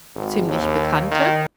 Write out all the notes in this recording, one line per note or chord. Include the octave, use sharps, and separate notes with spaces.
G#1
D#2
D#3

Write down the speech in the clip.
ziemlich bekannte.